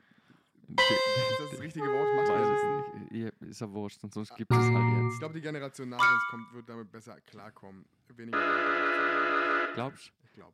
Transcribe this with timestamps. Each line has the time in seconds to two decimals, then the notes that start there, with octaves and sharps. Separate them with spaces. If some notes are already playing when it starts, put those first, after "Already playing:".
0.78 C5 B5
1.81 G#4
4.50 A#2 F#4 A#5 D6 C7
5.99 B5 D6 F6 C#7
8.33 D4 F4 G#4 B4 D#5 E5